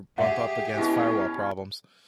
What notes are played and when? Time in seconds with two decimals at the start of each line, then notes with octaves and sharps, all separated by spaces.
0.18 G4 G#4 E5 F#5
0.78 B2 C#4 E4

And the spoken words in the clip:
bump up against firewall problems